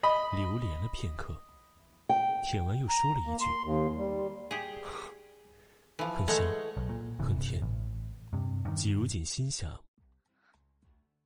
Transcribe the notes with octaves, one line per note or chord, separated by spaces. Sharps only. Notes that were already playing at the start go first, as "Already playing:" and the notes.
D#5 B5
G5
A#5
A#3
C6
D#2
G3
G4 G#4
E3 F3
G#3 A3 C#5 F#5
B1
A#2
G1 C3 E3
A1
G2 C3
G2 D#3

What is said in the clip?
流连了片刻。舔完又说了一句：“很香，很甜。”季如锦心想：